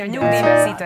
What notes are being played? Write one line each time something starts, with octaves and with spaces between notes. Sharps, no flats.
A#2 D#5
D#4 D5